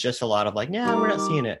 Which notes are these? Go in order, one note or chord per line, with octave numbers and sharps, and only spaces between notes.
G3 D#4 F4 A#4 D6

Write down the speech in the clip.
just a lot of like, nah, we're not seeing it.